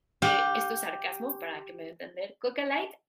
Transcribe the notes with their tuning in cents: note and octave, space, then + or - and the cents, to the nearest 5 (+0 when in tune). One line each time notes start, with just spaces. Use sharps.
G4 +0 F5 +40